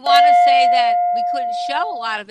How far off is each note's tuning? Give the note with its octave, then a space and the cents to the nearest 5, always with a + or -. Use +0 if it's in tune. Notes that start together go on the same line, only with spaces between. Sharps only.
F5 +25